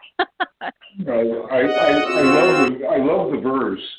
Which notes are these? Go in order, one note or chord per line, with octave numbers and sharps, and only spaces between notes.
D#5 F#5
C4 F4 F#4 E6